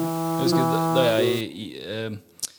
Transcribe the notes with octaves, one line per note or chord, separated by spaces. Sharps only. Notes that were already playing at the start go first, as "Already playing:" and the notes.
Already playing: E3
F3
E3
B2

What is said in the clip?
Jeg husker da- jeg i, eh,